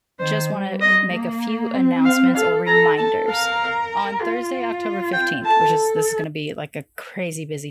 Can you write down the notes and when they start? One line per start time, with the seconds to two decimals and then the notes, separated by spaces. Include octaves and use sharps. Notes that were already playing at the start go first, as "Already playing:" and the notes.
0.20 D#3 C5
0.50 G3
0.81 D#5
1.12 A#3
1.73 C4
2.05 F5
2.35 A4 F5
2.67 A4 A#5
2.97 A4 A5
3.28 A#4 F5
4.21 F4
5.13 G5
5.44 A4 A5